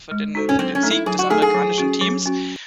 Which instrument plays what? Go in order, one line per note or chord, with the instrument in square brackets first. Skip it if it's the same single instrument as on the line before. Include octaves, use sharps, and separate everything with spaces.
[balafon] G#3
D#4 F#4 A4 C5
[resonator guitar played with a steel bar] C#4
[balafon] F#3 [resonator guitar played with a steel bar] C4
[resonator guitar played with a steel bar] C#4
[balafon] A3 D#4 A4
[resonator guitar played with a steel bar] E4
[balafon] F#3 [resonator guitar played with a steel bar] G#4
[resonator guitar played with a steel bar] F#4
[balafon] A3 D#4 A4 [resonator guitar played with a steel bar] G#4
[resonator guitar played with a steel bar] G#4
[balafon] F#3
C#4 F#4
F#3
C#4 F#4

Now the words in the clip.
für den, für den Sieg des amerikanischen Teams.